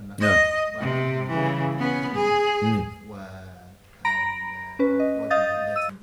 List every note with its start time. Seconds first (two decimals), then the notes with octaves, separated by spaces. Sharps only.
0.21 D#5
0.80 C3
1.29 C#3 E3
1.78 B3 C#4
2.13 G#4
4.05 A#5 B5 A#6 D7
4.79 C#4 B4
5.00 D#5
5.30 D#5 F5 D#6 G6 A6
5.76 E6 D#7